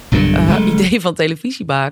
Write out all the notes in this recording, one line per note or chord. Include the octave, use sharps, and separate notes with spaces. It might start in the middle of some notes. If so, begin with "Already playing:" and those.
B1 G2 A#2 D3
F#1 G#3 A3